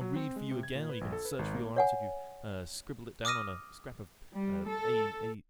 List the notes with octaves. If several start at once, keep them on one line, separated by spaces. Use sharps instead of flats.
F#3
C4
G#3
C3
G#6
A#2
B4
A#1
A4
B4
G#1
A#3
C#5 F#5 G#5
D6 D#6 F6 A#6 D#7
G3
A4